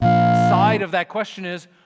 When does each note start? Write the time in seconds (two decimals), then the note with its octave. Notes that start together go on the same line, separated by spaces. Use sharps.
0.02 A#2 F3 F5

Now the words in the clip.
side of that question is